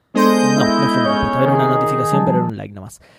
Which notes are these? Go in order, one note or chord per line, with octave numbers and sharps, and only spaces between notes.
G#3 B3 D4 A4 C5 D#5 G6
E4
C#4 C#5
D#3 D#4 G#4
F3 G3 A5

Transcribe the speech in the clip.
No, no fue una respuesta, era una notificación, pero era un like nomás.